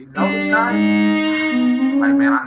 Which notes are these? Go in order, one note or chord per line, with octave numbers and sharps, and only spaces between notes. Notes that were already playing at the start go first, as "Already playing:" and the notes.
G3 D4
G#3 D#4
B3
C4
C#4
C#4
C#4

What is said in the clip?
you know this guy? I'm like, man, I